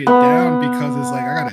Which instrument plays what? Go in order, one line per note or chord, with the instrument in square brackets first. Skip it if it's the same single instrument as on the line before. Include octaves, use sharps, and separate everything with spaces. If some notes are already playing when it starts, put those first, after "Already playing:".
[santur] B3